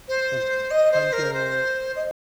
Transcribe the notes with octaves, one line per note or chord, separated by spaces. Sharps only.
C5
D#5
C5
A#4
C5
D#5